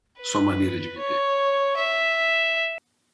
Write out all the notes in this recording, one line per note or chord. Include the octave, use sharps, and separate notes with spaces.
B4
C#5
E5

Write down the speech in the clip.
sua maneira de viver.